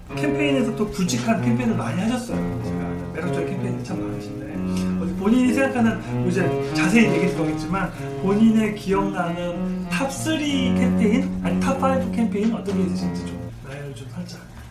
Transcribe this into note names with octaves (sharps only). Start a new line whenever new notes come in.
C#3
B2
B2
A#2
F2
F2
C#3
B2
G#2
F#2
G#2
A#2
B2
C#3
D#3
C#3
D#3
C#3
D#3
F3
F#3
F3
A#2
F#2
F#2
F#2
F#2
F2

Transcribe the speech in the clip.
캠페인에서 또 굵직한 캠페인을 많이 하셨어요. 제가 아는 매력적인 캠페인들이 참 많으신데 본인이 생각하는 뭐 이제 자세히 얘기 들어가겠지만 본인의 기억나는 top3 캠페인 아니 top5 캠페인 어떤 게 있으신지 좀 나열 좀 살짝